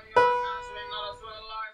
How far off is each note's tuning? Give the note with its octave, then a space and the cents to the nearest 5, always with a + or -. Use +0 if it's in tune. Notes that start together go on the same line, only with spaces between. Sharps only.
B4 -15